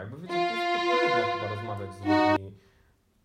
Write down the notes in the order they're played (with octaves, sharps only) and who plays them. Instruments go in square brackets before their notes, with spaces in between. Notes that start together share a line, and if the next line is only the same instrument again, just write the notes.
[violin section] F4
[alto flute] B4
[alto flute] D#4 [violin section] F#4